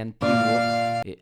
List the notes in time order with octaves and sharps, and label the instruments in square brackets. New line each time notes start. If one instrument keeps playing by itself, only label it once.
[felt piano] A#2 [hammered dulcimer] D5 [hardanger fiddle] F5